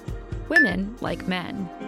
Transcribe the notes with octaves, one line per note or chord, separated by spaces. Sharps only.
A6